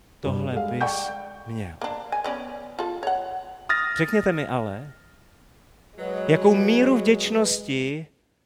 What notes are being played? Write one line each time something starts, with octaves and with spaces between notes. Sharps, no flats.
G2 G3
G#3 A4 F5
D5 G5 C#6 G6
A#3 D4
G#5
B3 C#4 D5
F4 A4
C#5 F#5
D#6 F6 A6 A#6
F#3 G#3 B4 D#5